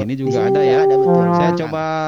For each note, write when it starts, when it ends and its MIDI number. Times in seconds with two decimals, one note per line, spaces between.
0.24 1.34 67
1.06 1.56 53